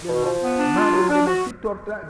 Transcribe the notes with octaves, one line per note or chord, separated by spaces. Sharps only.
B2
F3
B3
D4
F4
F#3
D4
F#4